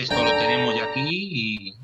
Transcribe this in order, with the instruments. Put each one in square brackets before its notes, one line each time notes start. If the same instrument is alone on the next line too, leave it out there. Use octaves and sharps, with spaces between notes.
[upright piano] D4 [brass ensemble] A4 [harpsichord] G5 [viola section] A#5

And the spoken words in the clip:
esto lo tenemos ya aquí